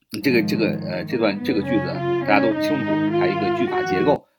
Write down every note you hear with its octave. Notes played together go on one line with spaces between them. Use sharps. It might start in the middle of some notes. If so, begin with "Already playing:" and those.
G#2 D#3 F3
A#3
F#2 C#3 B3
C#4
F4
C#4
G#2 D#3 D#4
F4
F2 D#3 F#4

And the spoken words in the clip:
这个这个呃这段这个句子啊大家都清楚，它一个句法结构。